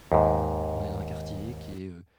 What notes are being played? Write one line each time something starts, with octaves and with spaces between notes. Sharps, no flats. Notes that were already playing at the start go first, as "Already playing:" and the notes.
D#2 G#2